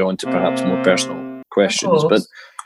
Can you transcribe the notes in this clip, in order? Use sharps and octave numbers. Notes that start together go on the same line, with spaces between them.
C3 A#3 C4